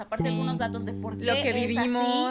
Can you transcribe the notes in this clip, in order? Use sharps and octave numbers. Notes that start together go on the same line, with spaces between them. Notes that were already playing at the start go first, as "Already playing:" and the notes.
E3
G2